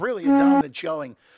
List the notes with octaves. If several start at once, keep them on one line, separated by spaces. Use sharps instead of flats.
C#4